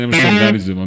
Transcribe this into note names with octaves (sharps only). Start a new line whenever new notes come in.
E3
C3
F3
G#3